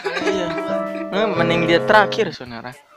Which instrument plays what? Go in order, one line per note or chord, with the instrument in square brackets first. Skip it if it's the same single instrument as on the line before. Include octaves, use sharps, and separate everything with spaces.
[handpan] D#4 [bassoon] E4
[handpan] G3 D5 E5
[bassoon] D#3
[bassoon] G#2 [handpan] C3 A#3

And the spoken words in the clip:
Iya. Duluan. Eh, mending dia terakhir saudara.